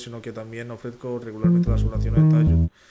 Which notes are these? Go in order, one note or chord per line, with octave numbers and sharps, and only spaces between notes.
F3
G#1
G#1
D#3
E2